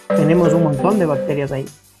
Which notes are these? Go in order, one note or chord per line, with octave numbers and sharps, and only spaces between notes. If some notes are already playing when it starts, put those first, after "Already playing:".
G3 B4 D5
G3 A4 C5
B3 G4 B4
G3 C5